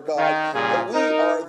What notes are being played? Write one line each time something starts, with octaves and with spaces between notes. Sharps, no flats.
D#3
A#2 C#3 G3 G#4
D#4 A#4